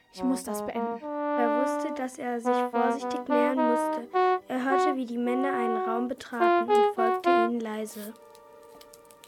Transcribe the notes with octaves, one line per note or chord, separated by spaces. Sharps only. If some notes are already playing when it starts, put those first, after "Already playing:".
F#3
G#3
A#3
D4
B3
A#3
B3
D4
D#4
F#4
F#4
F#4
F4
G#4
F#4
F4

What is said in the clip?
Ich muss das beenden. Er wusste, dass er sich vorsichtig nähern musste. Er hörte, wie die Männer einen Raum betraten und folgte ihnen leise.